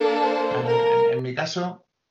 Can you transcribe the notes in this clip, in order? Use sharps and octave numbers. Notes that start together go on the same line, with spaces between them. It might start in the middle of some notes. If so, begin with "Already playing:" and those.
Already playing: A#3 D4 A4
C5
A#4